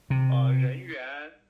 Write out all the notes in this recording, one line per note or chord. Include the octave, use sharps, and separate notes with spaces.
C3